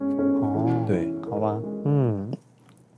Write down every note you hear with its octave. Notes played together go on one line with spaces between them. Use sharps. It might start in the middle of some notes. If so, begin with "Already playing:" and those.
Already playing: G#3 C#4
C#4
E3
E4
A#4
G#3